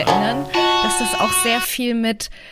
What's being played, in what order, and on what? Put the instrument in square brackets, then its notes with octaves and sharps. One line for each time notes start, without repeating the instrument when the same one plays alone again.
[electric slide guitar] C#3 [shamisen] F#3 C#4 D4
[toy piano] F4 D#5 [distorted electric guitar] F#4 [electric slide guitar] A5